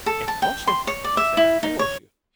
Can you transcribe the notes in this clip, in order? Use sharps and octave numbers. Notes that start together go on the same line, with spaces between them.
A4
A5
G5
C6
C#5
D5
E5
E4
D#4
C#5